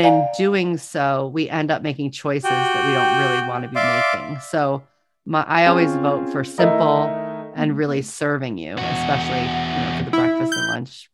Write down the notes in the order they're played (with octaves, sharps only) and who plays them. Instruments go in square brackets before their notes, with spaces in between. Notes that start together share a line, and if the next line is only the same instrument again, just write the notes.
[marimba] D5 F5 G#5 A#5
[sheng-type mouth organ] F#4 G4 G5
D5 E5 F5 C6 D6
[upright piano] C4 C#4 F4 G#4
D#3 A3 D#4 E4 A#4 D#5
[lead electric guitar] E2 F#4
[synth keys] E4
G6